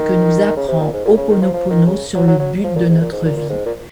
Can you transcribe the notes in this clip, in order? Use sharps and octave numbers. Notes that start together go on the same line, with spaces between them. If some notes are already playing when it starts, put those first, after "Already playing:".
Already playing: D#3
C#3
C3
A#2
G#2
A#2
C#3
D#3
F3
F3
D#3
C#3
F#3
F#3
F#3
F3
A#2
G#2
A#2
G#2
A#2
A#2
G#2
A#2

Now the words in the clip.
que nous apprend Oponopono sur le but de notre vie,